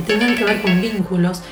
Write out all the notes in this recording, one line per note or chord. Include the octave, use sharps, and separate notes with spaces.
A4 C#5
D5
A4 C#5
E5
B4 D5
C#5 E5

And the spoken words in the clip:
tengan que ver con vínculos,